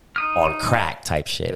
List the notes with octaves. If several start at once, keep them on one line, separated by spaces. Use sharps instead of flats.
D#4 D#6 F6